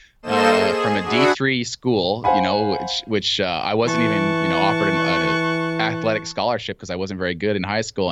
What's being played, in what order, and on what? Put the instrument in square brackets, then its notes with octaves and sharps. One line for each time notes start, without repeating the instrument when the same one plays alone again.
[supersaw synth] A#3 A4 C5 D#5 E7
G#4
D4 F#4 G#4 E5 F#5 B5
[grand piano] C5 F5 F#5 G#5 B5
[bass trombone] E3 [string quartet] A5 C#6 F#6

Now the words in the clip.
uh, from a D3 school, you know, which, which uh, I wasn't even, you know, offered an, an athletic scholarship because I wasn't very good in high school.